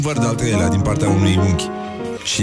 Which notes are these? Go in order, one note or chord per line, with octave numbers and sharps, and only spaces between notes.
C#3 A#3
D#3
G#3
A#3
C#3
D#3
F3 C#4
F3 D#4
G#3 F4
F#4
A#3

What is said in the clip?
văr de-al treilea din partea unui unchi. Și